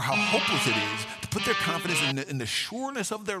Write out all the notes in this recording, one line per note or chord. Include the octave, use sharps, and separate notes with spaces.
G#3
F#3
G3
G#3
A3
G3
D#3
E3